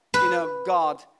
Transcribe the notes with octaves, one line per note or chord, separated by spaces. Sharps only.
B4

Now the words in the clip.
You know, God